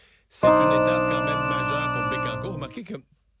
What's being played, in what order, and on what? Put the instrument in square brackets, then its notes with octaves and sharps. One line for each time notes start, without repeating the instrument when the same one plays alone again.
[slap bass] B1 [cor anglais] D4 [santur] D#4 C5 [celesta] D#5